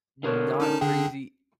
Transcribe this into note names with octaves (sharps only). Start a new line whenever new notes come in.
D3 A#4 C#5
C#4 D#4 A5
D3 D4 G#4 G5